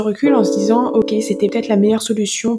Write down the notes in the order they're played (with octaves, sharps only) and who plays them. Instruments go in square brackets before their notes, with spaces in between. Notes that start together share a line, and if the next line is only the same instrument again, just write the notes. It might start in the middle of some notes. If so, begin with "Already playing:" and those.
[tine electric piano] C#4 D#4 A4 B4 C#5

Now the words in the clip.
recul en se disant ok c'était peut-être la meilleure solution